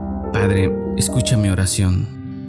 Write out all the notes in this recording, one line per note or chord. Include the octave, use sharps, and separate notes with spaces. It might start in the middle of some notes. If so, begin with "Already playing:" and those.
Already playing: C2
C4
A4
A#2 A#4
G3
C2
D4 D#5
A#2
A#2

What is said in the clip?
Padre, escucha mi oración.